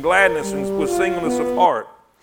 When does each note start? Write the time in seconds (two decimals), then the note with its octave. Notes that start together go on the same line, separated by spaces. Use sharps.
0.10 A#4
0.41 G3
0.87 F4
1.24 B3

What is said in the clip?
gladness and with singleness of heart.